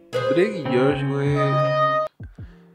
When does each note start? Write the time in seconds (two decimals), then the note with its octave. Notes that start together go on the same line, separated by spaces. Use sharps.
0.13 G#4 B4 C5
0.65 C#3 C4
1.37 D#5